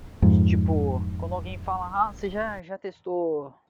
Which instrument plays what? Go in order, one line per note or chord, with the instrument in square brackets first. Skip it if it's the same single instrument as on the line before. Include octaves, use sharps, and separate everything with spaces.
[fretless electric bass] F2 G#2